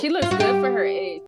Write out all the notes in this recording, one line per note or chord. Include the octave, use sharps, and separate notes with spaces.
F4
F#4
G4